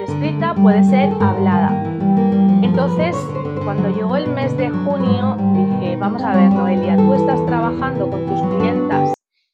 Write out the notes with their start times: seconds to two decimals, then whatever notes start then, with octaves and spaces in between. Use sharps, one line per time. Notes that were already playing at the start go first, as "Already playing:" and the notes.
Already playing: A#4
0.08 D3
0.24 A3
0.40 A3
0.56 G3
0.71 G3
0.88 D#3 G4
1.01 D#3 G#4
1.11 A4
1.20 G#2 A#4
1.37 G3
1.52 D#3
1.69 A#3
1.85 E3
2.00 G3
2.17 A#3
2.32 G3
2.49 F3
2.62 F3 A4
2.74 A#4
2.81 F3
2.88 B4
2.96 A#2 C5
3.13 D3 C#5
3.29 D3
3.35 C5
3.45 D3
3.56 D3 C5
3.78 F#3
3.94 F#3
4.09 B3
4.26 B2
4.42 D3
4.58 D4
4.73 F#3
4.90 F#3
5.00 B4
5.05 G#2 C5
5.22 G#2
5.38 G3
5.54 D#3
5.71 B2
5.86 D#4
6.03 G#3
6.18 C4
6.34 G3 C#5
6.51 G3 B4
6.67 D#4
6.77 B4
6.83 G3
6.98 E3 A4
7.15 E3
7.31 E2
7.47 E3
7.63 E2
7.79 C3
7.95 E3
8.12 E3
8.27 B3 G4
8.43 F#3
8.51 F4
8.60 D4 F#4
8.76 B3
8.92 D3 G4